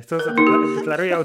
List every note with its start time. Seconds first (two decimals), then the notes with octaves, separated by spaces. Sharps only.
0.19 A#4
0.28 A#3
0.38 D#4
0.47 G4